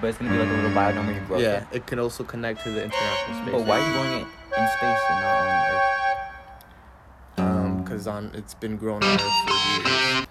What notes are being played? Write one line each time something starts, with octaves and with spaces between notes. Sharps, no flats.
G2 C#5
E5
C5 C#5 G5 A#5 F#6
A#3
E4 C#6 F#6
C#5 G5 C#6
F#2
B1 G3
A#5
A4 C6
C4 G4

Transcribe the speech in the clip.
but it's gonna be like a little biodome where you grow. yeah, it can also connect to the International Space But why are you going it in space and not on Earth? Um, cause on it's been grown on Earth for years.